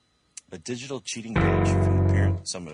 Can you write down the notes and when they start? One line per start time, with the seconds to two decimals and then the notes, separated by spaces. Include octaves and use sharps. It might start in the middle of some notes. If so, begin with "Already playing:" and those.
1.36 F#1 E3